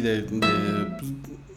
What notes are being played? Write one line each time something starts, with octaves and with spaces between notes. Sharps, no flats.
C2
F3 F#3 A#3 E5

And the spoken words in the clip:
de... de, pues,